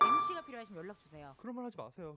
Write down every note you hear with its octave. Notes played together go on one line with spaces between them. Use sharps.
D6